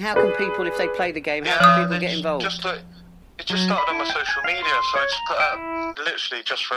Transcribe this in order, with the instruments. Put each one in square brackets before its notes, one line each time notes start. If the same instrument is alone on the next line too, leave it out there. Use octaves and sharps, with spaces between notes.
[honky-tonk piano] G#4 B4 D5
[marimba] F3 D#6
[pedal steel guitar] F#3
B5
E4
G5
G#5
F5
C6
C#5
A#5
G5
E4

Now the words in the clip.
How can people, if they play the game, how can people get involved? Just like, it just started on my social media, so I just put up literally just for